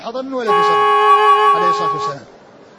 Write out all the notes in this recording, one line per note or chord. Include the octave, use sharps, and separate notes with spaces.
G#4 G5 C#6